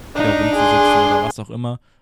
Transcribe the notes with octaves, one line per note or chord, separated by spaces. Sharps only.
D4 D#4
G#4 C6